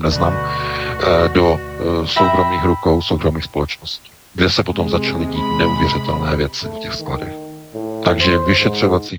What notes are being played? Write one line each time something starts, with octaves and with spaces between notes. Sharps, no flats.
D2 B2 D3 A3 F#4 B4 D5 D#5
E5 G5 B5 A#6
C3 G#3
B5
A3
D#3
A2
C5
G#2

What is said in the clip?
neznám, e, do e, soukromých rukou soukromých společností, kde se potom začaly dít neuvěřitelné věci v těch skladech. Takže vyšetřovací